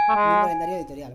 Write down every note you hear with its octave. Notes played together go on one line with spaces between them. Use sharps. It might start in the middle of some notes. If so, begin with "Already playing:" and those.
Already playing: G#5
A3
G#3